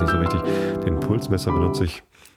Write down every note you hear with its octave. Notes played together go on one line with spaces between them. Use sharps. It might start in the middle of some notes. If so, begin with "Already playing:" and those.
Already playing: G2 E3 G3 B3 D6 F6
E6 G6
C6 E6
G2 E3 G3 B3
D2 C3 G3
D2 C3 G3 B5 D6